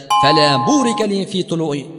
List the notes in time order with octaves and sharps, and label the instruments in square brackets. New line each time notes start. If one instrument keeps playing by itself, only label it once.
[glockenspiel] G#5 C6